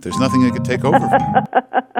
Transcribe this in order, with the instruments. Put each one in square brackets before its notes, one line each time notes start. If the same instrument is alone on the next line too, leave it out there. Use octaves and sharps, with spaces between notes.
[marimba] G2 G3 A#3 C6
C6
C3 D#3 A#3
C3 G3 A#3 G#5
G5
G#2 D#3 G#3 G#5